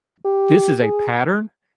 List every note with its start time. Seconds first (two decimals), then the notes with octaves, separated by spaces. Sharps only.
0.25 G4
0.82 G#4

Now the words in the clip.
this is a pattern.